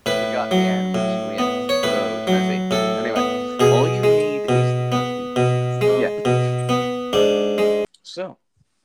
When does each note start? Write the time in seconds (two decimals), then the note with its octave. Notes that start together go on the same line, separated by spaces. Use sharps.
0.06 A2 B4
0.51 F#3
0.95 A2
1.38 B3
1.69 C#5
1.83 A2 B4
2.27 F#3
2.71 A2 A4
3.16 B3
3.60 B2 G#4
4.03 G#3
4.49 B2
4.92 B3
5.36 B2
5.81 G#3
6.25 B2
6.69 B3
7.13 G#2 D4
7.58 G#3